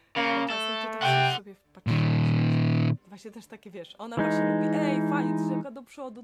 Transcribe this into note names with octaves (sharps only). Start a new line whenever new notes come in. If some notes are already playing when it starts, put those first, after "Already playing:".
C#3 A#3
A3 A4
C3 F#5 G5 C6
A#2 D#3
E3 G#3 D#4